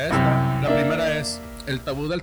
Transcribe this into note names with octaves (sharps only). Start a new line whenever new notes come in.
C2 F#2 C3
A#3 D4 E5